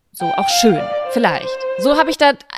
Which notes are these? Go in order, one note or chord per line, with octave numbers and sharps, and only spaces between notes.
G5
F5
D5
C5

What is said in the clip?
So, auch schön, vielleicht. So habe ich da